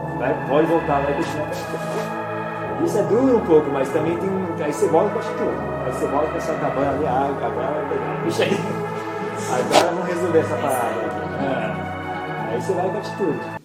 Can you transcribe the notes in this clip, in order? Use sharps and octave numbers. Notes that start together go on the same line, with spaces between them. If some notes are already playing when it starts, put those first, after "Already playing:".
Already playing: D#2 C#3 E3 A5
G#5
B5
A5
A2 E3 G#5
D#5
A4
A4
E2 B2 F#3 G#4
A4
G#2 E3 A4
A4
B4
D#5
D#2 C#3 F#3
E5
F#2 D#3 F#3
G#4
A4
A4
A2 E3 G#4
A4
A4
G#2 F#3 B4
D#5
E5
F#2 D#3 F#3 F#5
G#5
A2 E3 A5
A5